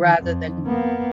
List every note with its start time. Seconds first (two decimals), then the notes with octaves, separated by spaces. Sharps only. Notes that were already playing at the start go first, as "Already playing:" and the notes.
0.19 F2
0.66 A#3 B3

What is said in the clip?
rather than